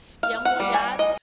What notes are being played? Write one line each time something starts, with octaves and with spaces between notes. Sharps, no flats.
F5
F#5
G3
G#5
D#5